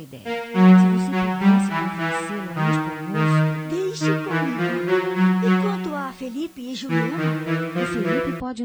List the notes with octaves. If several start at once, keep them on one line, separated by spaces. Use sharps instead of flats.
A#3
F#3
F#3
G3
E3
E3
D#3
D#3
D#3
E3
F3
F#3
F#3
F#3
E3
D#3
E3
F3
E3